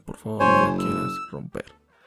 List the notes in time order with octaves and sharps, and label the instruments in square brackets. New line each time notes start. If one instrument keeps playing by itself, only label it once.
[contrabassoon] F#1 [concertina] C5 C#5 G#5
[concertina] E6